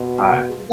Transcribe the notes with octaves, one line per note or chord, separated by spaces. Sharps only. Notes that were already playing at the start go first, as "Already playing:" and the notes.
Already playing: B2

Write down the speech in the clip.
い。はい。